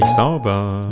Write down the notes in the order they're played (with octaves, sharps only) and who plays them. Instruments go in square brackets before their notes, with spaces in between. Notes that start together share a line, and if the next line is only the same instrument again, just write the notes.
[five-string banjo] G#5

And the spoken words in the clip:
nicht sauber.